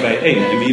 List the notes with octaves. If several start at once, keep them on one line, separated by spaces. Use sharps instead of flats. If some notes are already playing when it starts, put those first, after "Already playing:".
Already playing: C5
B4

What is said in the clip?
bijeen. En wie